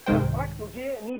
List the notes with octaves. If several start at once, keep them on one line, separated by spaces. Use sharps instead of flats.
C2 G#2 D#3 G#3 C5 G5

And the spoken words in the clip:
контракт уже не